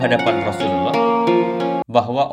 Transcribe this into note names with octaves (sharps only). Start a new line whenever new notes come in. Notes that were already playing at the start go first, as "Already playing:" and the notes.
Already playing: F3 C#4 A#5
F#5
F3 F5
C#4
A#3
F3
C#4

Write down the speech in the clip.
hadapan Rasulullah bahwa